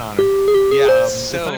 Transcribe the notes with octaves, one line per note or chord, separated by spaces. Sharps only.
G4
G#4
G4
G#4
C5